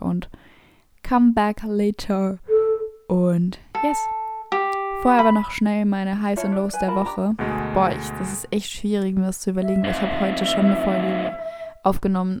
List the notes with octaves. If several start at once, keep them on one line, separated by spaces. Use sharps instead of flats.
A4
A4
G4
B5
E4 F4 C#5 A5
D4
B4 G#5
F4 A#4 A5 B5
D4 G4 A#5
D2 B2 G#3
E5
F2 G#2